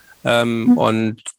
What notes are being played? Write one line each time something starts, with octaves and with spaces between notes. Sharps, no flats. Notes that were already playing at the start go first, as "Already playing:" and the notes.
B3